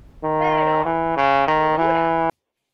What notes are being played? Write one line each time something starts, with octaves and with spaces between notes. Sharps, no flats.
D#3
E3
C#3
D#3
E3